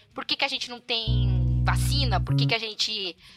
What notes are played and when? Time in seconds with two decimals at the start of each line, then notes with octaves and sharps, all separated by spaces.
1.07 B1
2.29 C#3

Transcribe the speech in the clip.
Por que, que a gente não tem vacina? Por que, que a gente